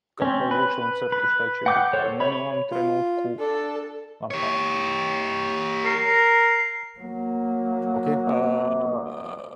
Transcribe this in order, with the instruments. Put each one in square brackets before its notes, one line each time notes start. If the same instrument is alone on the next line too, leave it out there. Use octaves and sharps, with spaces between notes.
[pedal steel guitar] C4 C#4
B4
B4
F#5 G5 D6 D#6 G6
A4 C5 C#5
C#5 B5
[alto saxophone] F4
[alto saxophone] D4 [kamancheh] A4
[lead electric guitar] G4 C#5
[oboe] A#4 [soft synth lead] C7
[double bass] F#3 A#3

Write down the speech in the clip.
kad podvučemo crtu šta će biti. Ali meni u ovom trenutku Lampard. ok, Uh,